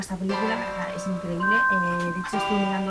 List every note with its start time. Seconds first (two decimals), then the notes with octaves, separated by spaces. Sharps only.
0.29 B2 F#3 C5 D5 A5 B5
1.40 C6 G6
2.33 E3 G3 G4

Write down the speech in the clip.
esta película, o sea, es increíble, eh, de hecho estuve mirando